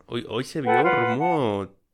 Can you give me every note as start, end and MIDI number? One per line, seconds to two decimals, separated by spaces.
0.65 0.81 69
0.65 0.81 71
0.65 0.81 78
0.65 0.81 79
0.83 1.12 65
0.83 1.12 71
0.83 1.12 78
1.20 1.34 78
1.20 1.34 81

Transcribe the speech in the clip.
hoy, hoy se vio, Romo